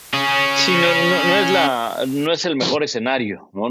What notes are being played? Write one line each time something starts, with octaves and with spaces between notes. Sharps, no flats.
C#4 G#4